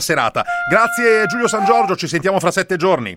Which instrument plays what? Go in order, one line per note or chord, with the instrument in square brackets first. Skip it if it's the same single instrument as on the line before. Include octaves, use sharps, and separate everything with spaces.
[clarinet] F5
[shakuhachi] G5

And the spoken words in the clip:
serata. Grazie Giulio San Giorgio, ci sentiamo fra sette giorni.